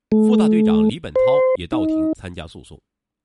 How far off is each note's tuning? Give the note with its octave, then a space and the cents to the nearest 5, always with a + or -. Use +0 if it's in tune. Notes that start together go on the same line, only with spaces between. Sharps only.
A3 -30
C5 -20
D#4 +25